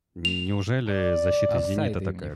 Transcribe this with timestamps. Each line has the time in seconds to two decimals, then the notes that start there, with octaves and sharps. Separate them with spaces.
0.25 F7
0.86 D5